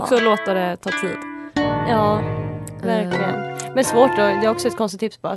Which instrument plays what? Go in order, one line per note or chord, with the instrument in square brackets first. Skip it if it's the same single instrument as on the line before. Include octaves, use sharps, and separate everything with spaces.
[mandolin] A3 E4
D4 E4
[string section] A#1 G#2 D#3 [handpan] D4 [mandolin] F#4
[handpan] C#3 F#4 B4 [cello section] F5 [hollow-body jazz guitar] F#5 A#5 B5
[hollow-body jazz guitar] D2 G#2 D#4 [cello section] F4 [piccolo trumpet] A5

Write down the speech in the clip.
också låta det ta tid. Ja, verkligen. Men svårt då, det är också ett konstigt tips bara.